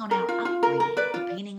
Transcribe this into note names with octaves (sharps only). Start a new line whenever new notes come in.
A#4
F4
F4
A#4
A#4
B4 D5
F4